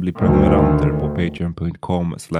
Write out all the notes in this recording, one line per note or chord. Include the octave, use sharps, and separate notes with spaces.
D2 D#3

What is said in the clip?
bli prenumeranter på patreon.com